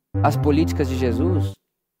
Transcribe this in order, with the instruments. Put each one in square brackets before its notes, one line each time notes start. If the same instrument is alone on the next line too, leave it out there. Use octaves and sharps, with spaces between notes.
[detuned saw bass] G2
A2
C3
F2
F2
G2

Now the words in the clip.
as políticas de Jesus